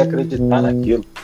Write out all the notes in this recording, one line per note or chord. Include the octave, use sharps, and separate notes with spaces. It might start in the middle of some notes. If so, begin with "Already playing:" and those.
Already playing: E3
B2